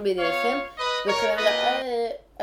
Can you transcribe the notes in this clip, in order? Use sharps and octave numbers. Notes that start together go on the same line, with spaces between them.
B3 F4 C#5 F5
B4 D#5
A#4 C#5
A#3 F4 B4 D#5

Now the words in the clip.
BDSM, tu peux très bien dire Ah,